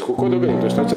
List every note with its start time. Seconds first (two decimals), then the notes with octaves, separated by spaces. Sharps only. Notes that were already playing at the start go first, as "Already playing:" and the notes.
0.18 B2
0.48 B1
0.78 A#3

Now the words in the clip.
хукодугаим, то есть, становятся